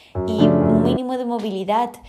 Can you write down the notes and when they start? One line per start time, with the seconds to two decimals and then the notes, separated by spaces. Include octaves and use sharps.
0.15 F#2
0.38 C#3 F3 A3 D4
0.62 F#2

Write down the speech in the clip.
Y un mínimo de movilidad.